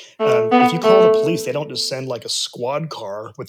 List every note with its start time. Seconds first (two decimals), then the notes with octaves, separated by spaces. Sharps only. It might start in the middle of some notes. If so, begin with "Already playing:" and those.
0.20 A3
0.52 B3
0.83 A3